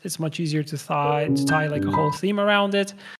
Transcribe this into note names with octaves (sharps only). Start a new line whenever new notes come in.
A#4
C#3
G6
G2
B5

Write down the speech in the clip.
It's much easier to tie to tie like a whole theme around it.